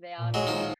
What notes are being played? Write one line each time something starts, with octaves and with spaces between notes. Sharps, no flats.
A#2
F#3 G#3
D#3 F3